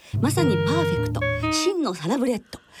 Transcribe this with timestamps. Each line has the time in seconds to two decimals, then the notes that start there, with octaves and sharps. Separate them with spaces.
0.13 G#2 C3
0.38 G2 D3 E3 A#4
0.94 D#1 A2 D4
1.22 C#5
1.43 D#4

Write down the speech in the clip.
まさにパーフェクト。真のサラブレッド。